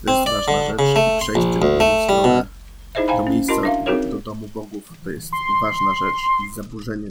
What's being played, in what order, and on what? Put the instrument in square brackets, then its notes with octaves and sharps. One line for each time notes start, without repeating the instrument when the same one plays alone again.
[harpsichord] C4
D5
D3
C#3
A3
C6
A#1
D2
A3
G3
B2
[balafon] D#4 E4 G#4 C5 D#5 E5
C5 F5 G5 G#5 A#5 B5
C#4
E4 F#4 A#4 D#5 A5 C6
D4 E5 F5
C4 D#4 F#4 G#4 A#4 C#5
[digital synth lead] C6